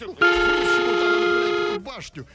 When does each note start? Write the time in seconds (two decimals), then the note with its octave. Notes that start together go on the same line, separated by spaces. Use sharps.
0.22 F4 G#4 A4 F6